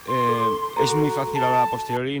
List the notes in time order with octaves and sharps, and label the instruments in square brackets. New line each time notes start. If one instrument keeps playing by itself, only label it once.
[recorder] C6
[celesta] A4
[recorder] F#4 [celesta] A4 A#5
[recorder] A5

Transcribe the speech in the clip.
Eh, es muy fácil hablar a posteriori.